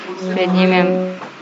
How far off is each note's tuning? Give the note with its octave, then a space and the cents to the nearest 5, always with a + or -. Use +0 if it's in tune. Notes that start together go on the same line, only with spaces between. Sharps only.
F#3 -10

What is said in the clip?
перед ними.